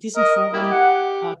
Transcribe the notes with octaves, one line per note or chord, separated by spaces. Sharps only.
A#4 D#5
A#3 E4 G4
F#5